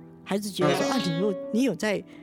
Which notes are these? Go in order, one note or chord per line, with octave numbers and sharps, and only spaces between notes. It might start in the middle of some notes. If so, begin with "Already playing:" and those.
D3
C#3
F#3
C#4